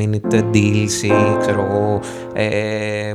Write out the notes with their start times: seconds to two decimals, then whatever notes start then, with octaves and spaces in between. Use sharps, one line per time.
0.24 A2 F3 A3
1.09 A#2 A3 C4 D#4